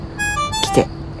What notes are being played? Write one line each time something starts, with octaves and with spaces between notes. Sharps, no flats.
G#5
D5
A5
G4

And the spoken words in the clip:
来て